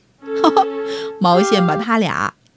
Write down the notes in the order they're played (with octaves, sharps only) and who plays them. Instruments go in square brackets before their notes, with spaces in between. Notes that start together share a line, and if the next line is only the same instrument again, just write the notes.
[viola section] C#4 A4
[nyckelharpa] G4 [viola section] F5